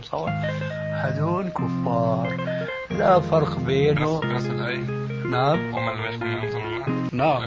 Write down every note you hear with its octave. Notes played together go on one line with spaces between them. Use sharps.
G#2 D#3 F5
D#5
C5
C5
D#5
C3 F3 C4
C5
C5
D#5
A#4
C5
F2 D#3 G#3 F4 A#4
C3 G#3 F4 A#4
G#4
F4
G#4
A#4
F4
G#4
A#2 A#3 F4 A#4
C5
A#4
F4
G#4
F4
C3 F3 C4 D#4 G#4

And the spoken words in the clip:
طبعا هذول كفار. لا فرق بينه بنفس الآية؟ نعم. ومن لم يحكم من أنزل الله. نعم